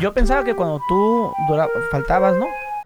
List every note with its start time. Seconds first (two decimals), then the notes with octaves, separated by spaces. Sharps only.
0.22 G4
0.80 B5
1.32 G5
1.61 A#4
2.12 C5
2.43 G#5